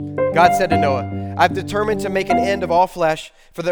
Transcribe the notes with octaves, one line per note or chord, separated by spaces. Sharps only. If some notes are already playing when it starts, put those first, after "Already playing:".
Already playing: G2 D3
C5
G3
F5
G2 F5
G2
D3
G3
E2 F5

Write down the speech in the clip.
God said to Noah, I've determined to make an end of all flesh, for the